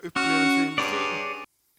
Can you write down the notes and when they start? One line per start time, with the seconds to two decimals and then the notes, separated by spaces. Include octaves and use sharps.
0.16 C#4 F#4 C#6 F6
0.78 G2 G#4 C#5 D5